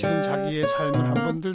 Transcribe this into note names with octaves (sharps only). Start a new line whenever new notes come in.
G3
C#5
B2
A#3